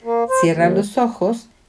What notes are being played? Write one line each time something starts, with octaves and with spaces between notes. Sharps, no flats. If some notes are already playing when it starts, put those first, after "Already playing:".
A#3
C5
D#2